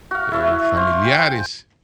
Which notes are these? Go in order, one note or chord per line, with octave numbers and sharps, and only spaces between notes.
F#4 F5
E4 A4 C#5 E5
C5 F5
G5 G#5